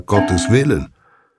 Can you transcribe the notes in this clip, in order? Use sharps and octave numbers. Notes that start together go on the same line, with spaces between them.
C4 D4 E5 F#5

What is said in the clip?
Gottes Willen.